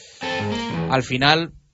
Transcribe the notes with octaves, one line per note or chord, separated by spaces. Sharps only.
C4 A4
G#2
A#3
B1 E2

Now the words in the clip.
al final